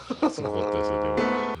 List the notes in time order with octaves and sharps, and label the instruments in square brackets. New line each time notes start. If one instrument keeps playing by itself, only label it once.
[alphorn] G#2
[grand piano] A3 B3